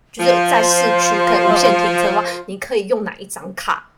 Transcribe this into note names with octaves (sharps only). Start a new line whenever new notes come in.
F3 F4 C5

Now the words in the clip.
就是在市区可以无限停车的话，嗯、你可以用哪一张卡？